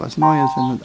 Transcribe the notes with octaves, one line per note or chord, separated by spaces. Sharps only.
G5 A#5 C6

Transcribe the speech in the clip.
was Neues findet.